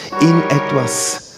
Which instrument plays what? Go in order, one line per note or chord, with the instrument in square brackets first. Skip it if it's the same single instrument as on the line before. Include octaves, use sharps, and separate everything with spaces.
[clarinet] G3 [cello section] D#4 G4 A#4 [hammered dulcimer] F#4 [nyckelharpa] C#5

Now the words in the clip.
in etwas